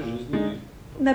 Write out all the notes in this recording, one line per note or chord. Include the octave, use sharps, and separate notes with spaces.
A#2
G#3 D#4